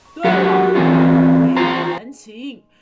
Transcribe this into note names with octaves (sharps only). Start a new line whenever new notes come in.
F#3 F#4 G4 A#4
E3 F3 C4 C#4 F4
F4 C5 A#5